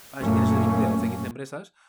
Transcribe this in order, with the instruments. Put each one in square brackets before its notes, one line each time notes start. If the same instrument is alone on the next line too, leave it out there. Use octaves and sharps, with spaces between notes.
[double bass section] F#2 A#2 A3 A#3 C#4